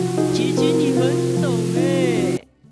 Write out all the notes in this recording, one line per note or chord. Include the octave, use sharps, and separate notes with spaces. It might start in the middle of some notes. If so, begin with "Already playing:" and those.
Already playing: C3 F3 F4 F#4
D#4 G#4
C4 A#4
C3 F4
F3
D#4 F4
F#4
C4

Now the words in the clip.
琪琪，你很懂哎。